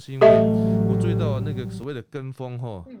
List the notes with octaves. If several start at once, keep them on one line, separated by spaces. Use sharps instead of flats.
A1 F#3 G3 A3 G4 D#5 E5